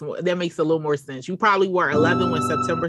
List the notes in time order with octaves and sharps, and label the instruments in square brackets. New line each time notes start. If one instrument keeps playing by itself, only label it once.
[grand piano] G2 B2 [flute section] E6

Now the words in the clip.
more that makes a little more sense. You probably were 11 when september